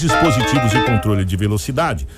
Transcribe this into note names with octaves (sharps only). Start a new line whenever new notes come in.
D#4 A4 F5
C4 D#5
D#4 A4 C#5
C4 D#5
D#4 A4
C4